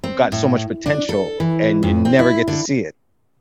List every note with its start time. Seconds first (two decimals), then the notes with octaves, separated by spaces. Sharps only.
0.04 C4
0.32 A2
0.86 D4
1.09 A4
1.40 E3
1.83 F2
2.05 C4
2.19 E4
2.48 D3